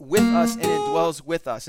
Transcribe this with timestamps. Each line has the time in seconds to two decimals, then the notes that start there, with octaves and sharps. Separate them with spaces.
0.17 A#3
0.63 G#4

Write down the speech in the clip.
with us and indwells with us.